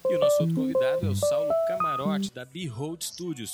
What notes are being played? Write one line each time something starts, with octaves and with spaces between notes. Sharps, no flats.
C5
D5
E3
C4
C5
G2
D5
E5
D#6
G3